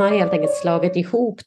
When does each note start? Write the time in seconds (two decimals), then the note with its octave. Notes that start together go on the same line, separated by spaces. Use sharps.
0.11 D5
0.44 C#5